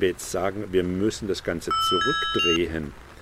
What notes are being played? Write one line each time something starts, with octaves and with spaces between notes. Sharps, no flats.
E6
G#6
F7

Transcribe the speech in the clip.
wir jetzt sagen, wir müssen das Ganze zurückdrehen